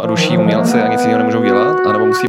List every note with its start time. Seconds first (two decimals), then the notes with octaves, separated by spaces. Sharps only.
0.02 F3
0.19 D#3
0.29 F#3
0.35 F3
0.46 G#3
0.58 A#3
0.69 B3
1.37 F#4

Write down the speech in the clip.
a duší umělci a nic jiného nemůžou dělat, anebo musí